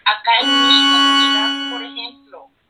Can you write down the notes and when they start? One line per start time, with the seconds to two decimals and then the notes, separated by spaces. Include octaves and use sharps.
0.42 C#4 C#6 F#6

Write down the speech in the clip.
acá en mi comunidad, por ejemplo,